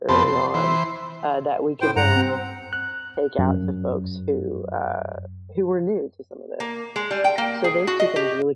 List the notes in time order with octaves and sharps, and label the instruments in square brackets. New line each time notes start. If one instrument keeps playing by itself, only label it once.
[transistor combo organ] F2 C3 B3 C4 A5
C5
E3 C5
[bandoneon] A2 C5 G5
[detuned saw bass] G2 [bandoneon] F#5 A#5
[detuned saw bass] C4
[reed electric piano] F#6
F#2
[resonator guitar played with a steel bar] A#3
G#3
G3
G5
A#3
G#4
F#4
D#5
G4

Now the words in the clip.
early on uh, that we could then take out to folks who uh, who were new to some of this. So those two things really